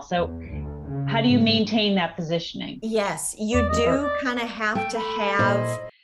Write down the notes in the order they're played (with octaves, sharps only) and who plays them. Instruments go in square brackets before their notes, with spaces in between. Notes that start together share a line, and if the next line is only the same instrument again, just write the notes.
[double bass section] E2
D2
C#3
G#2
[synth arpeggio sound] E2 [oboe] D5
[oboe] D#5
D5
[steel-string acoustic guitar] A3 [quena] G5
[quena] B5
[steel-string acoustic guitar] A#2 E4 C5 [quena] D#5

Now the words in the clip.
So how do you maintain that positioning? Yes, you do kind of have to have